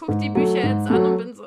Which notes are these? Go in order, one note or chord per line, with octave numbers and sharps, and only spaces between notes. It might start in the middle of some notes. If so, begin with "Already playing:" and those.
G#2
F#3 A3
G#2
F#3 A3